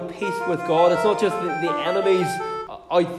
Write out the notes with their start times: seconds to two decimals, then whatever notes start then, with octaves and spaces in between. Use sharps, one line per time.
0.22 A#4
0.40 F4
0.58 F4
0.77 E5
0.94 A#4
1.13 F4
1.30 A4
1.48 G5
1.66 D4
1.85 E5
2.02 A4
2.21 G5
2.40 A4